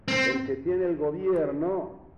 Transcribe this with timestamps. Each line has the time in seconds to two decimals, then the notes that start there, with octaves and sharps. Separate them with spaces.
0.08 C4